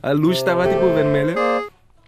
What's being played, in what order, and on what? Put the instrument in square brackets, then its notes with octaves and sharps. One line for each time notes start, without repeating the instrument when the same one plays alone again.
[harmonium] C3
[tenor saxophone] A3 [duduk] G4
[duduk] C5
[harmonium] A#3 C5 D5 [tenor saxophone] G#4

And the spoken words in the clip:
A luz estava tipo vermelha.